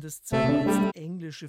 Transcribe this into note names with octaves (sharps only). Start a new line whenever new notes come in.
C3 A3
D4
G3 A3